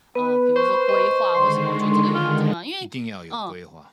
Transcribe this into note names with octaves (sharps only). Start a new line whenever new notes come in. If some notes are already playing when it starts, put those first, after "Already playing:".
B3 B4
C5 C#6
D#5 C#6
D3 D#3 G#3 C6
F4